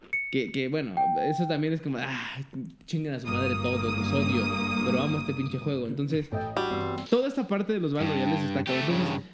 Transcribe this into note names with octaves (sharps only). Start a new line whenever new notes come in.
C#7
G5
G1 G2 A#3 D#6
A1 A4 D#5 G5
G3 D4 F#4
G1 E3 C4 C6 E6
G2
A3 G4
G2 C#3